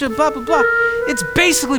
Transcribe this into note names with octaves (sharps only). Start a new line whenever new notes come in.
A4
A4
A#4
B4